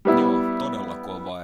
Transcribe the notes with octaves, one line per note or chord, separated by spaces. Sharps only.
G3 B3 E4